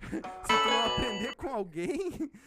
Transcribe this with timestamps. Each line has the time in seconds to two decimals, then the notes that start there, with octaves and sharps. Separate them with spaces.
0.24 F#3
0.49 C#4 A4 B5 B6 F#7
0.68 C#4 B4 G#5 F#7
0.85 B2 D6